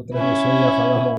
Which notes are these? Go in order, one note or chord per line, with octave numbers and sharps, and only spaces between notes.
C#4 E4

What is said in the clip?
o transmissor e ia falar mal